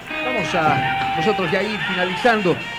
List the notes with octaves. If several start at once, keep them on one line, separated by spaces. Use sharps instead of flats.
D#4
G5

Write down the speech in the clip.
Vamos a nosotros ya ir finalizando